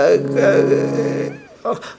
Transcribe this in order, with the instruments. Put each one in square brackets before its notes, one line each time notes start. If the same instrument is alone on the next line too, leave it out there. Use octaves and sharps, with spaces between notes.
[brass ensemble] C#3 E3 F3 G#3